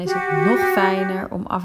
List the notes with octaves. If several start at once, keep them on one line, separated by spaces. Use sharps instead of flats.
F#4 G4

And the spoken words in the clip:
is het nog fijner om af